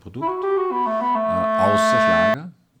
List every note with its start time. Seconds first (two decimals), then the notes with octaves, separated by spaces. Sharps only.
0.22 E4
0.28 F#4
0.43 G4
0.57 F#4
0.72 B3
0.86 A3
1.01 B3
1.15 A3